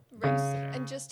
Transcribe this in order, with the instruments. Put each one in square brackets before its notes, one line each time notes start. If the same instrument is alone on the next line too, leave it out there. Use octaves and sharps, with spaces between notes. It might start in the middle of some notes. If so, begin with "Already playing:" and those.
[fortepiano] C#3